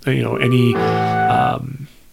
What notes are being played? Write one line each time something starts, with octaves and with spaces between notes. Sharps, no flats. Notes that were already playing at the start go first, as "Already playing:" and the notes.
G4
A2 E3 F#5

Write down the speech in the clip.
You know, any um,